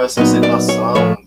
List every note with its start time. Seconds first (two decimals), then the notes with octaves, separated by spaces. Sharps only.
0.17 A#2 F#3 B3 D#4 D#5
0.43 D5
0.69 C#5
0.95 A2 F3 A3 C#5